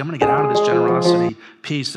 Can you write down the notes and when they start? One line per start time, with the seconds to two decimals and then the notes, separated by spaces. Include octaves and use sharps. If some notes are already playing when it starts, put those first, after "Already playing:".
0.21 G#3 G#4
0.38 G#3
0.55 G#3
0.71 F3
0.88 F3
1.05 F3